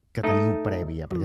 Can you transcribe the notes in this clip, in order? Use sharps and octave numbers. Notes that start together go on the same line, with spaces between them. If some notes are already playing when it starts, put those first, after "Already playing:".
A3 D#4 D#5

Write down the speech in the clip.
que teniu prèvia, perquè